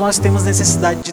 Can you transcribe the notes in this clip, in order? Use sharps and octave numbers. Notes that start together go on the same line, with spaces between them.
G2
E2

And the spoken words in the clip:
nós temos necessidade de